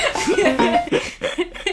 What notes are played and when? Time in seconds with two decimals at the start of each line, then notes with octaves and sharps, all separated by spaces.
0.15 A5
0.33 F#4
0.45 C4
0.59 A#3
0.74 F5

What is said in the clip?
can